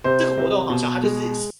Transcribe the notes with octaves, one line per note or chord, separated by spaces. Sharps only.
C3 C5
C3
B2
G#3